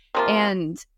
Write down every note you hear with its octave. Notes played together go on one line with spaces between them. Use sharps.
C3 F3 A#3 F4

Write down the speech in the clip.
and